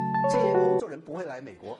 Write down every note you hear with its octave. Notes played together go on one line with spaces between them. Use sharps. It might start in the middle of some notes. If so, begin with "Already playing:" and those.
Already playing: C#3 F#3 A3 A5
A5
C#5
B4
G4
F#4